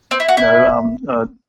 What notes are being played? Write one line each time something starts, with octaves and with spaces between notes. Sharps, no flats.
C4
E4
F#4
E4